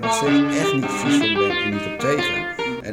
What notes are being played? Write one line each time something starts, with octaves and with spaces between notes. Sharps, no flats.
A3
C#3
G4
G2
C#3
E4
G4
F4
D#4
A#3
F4
A#4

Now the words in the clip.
nog steeds echt niet vies van ben en niet op tegen. Hm. En